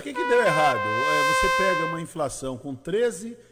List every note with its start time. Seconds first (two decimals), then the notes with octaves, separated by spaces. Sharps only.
0.15 B4
0.45 C5
0.74 C5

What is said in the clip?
o que, que deu errado? É, você pega uma inflação com 13%